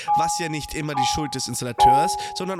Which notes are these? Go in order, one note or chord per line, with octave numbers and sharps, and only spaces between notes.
G#5 D6
G5 G#5 B5 D6
G4 C5 D#5 F#5 G#5 A#5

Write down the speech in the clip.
was ja nicht immer die Schuld des Installateurs, sondern